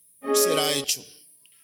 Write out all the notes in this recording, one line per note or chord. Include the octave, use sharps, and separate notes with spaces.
C#4 G#4 D#5